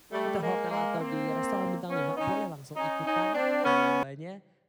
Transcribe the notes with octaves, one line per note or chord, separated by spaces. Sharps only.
G3 A3
G#3 A#3
G#3 A#3
A#3 C4
B3 C#4
C#4 D#4
C#4 D#4
C#4 D#4
C4 D4
B3 C#4